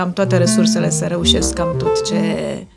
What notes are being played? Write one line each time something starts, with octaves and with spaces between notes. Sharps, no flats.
B2
A3
D#3
D#2
C2
C5
C3
A4
G#3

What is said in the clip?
am toate resursele să reușesc cam tot ce,